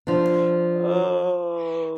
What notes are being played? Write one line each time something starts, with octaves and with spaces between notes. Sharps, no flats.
F3 D4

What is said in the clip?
Oh,